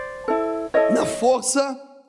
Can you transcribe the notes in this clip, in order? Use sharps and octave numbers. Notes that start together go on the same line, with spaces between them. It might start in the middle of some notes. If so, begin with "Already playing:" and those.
Already playing: C5 D5
E4 A4
E4 A4 C#5 D#5